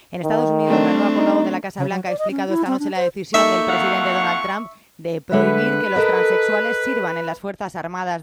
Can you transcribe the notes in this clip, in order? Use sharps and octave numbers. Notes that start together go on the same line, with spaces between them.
D#3
A3 C4 D4
D#4
C#3
F#3
D5
D#5
C#4
E4
C4
D4
C5
A#3 D#4 A4 E5 C#6
F2 F5 F#5
D3 G#3 B4 E5
A4 A#4 D#5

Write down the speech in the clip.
En Estados Unidos, la nueva portavoz de la Casa Blanca ha explicado esta noche la decisión del presidente Donald Trump de prohibir que los transexuales sirvan en las Fuerzas Armadas